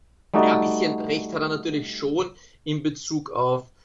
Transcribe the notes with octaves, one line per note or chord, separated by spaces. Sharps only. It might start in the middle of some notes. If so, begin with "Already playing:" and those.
G3 A3 D#4 F#4 D5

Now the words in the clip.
ja, ein bisschen recht hat er natürlich schon in Bezug auf